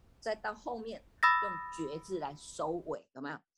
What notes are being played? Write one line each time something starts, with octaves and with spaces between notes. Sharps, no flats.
B5 D#6 E6 A6 A#6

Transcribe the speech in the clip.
再到后面用觉字来收尾，有没有？